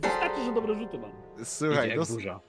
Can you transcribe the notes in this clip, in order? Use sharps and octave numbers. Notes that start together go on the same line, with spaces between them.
F#3 G3 G#4 A4 C5